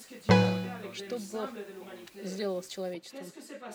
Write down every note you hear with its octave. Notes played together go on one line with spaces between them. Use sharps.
A2 F#3 B4 G#5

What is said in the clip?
что Бог сделал с человечеством?